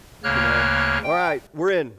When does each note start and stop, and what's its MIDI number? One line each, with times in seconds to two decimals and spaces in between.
0.24 0.98 38
0.24 0.98 49
0.24 0.98 58
0.24 0.98 73
0.24 0.98 89
0.24 0.98 90
1.03 1.32 79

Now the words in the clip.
you know, all right, we're in.